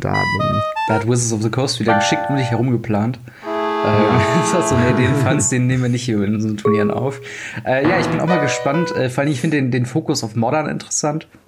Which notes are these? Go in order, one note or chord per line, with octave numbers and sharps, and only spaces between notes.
B5
D#5
D#5
A5
A#4
D5 F5 G5 A5 F#6 A6
A3 E4 G#4
G#4
A#1 D#2 B2 E3
B4 D5 D#5 F#5
B4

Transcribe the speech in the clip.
da bin. Da hat Wizards of the Coast wieder geschickt um dich herum geplant. Ähm, ja. so, nee, den Fans, den nehmen wir nicht hier in so Turnieren auf. Äh, ja, ich bin auch mal gespannt. Äh, vor allem, ich finde den, den Fokus auf Modern interessant.